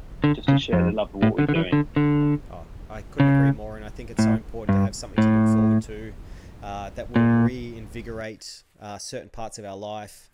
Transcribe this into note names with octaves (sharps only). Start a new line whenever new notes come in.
D3
C#3
F2
A2
D3
D3
E3
D3
D3
C#3
A2
G2
A2
A#2